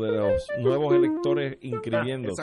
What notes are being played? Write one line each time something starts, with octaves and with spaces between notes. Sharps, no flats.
A#4
D5
C5
D5
G4
F4
F4
D#4
F4
A4
D5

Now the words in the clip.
de los nuevos electores inscribiéndose.